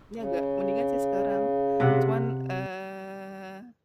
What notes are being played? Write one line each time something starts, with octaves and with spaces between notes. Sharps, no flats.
C#3
C3 F#5